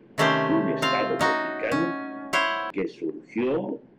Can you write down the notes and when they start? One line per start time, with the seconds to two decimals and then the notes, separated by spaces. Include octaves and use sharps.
0.18 C3 D#3 A3 C#4 G4 C5
0.82 C4 F4 F5
1.19 C#4 D#4 F#4
1.72 C#4
2.33 E4 C5 C#5 F#5